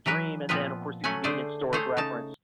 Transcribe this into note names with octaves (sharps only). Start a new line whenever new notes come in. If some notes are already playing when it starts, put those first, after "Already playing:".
E3 F#3 A#4 B4
A#2 F3 B3 C4 F4 B4
F#3 A3 C#4 F#5 G#5
D3 A3 G#4 C5 D5
A3 G#4 C5 C#5
C#3 D#4 A5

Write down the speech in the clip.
dream, and then of course the convenience store is referenced